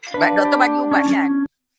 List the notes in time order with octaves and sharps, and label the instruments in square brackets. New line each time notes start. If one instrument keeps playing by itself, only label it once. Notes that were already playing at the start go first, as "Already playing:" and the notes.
[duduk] D4 [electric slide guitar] B4
[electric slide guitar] G4
C#4